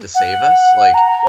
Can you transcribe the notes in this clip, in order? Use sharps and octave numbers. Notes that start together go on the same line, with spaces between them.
F#5
A#5